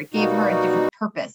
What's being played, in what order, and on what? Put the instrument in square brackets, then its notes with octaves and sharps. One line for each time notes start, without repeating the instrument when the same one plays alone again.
[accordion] B2 G3 A#3 D#4 F#4